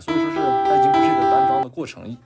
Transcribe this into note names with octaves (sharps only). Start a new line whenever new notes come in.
E4
G4
G4
E4
G4